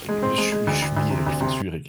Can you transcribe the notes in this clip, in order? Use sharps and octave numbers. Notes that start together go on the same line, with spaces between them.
G#3
C4
G#3
G#3
D2
D2
D2
C3
D2
C3